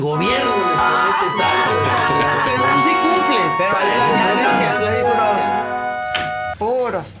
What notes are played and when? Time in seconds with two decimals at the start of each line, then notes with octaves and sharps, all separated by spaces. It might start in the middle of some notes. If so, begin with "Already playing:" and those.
0.14 G#3 B3 F#4 B5 D#6
1.36 B3 D#4 F#4 A#5 C#6
1.67 B5 D#6
1.97 A#5 C#6
2.58 A#3 C#4 F#4 A#5 C#6
3.20 A#5 C#6
3.81 G#3 B3 D#4 F#4 G#5 B5
4.11 F#5 A#5
4.43 F5 G#5
4.72 D#5 F#5
5.03 G#3 B3 F#4 F5 G#5
5.64 D#5 F#5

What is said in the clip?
gobierno les promete tanto. Pero tú sí cumples. Pero al la final diferencia, la puros. Puros